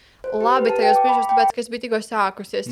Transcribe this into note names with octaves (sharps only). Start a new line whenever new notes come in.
C5
G4
B4
A5
G5
D6
B5
G5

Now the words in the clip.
labi tajos brīžos, tāpēc, ka es biju tikko sākusies.